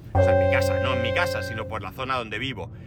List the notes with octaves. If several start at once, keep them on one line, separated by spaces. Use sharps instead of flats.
F#2 C5 C#5 G5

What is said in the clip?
O sea, en mi casa, no en mi casa, sino por la zona donde vivo.